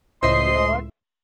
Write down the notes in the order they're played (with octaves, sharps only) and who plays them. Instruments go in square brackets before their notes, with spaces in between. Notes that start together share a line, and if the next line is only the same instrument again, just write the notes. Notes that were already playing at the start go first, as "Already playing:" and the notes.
[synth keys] C#2 A2 E5 [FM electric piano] C5 D#6 C7 [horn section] D#5 [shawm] C6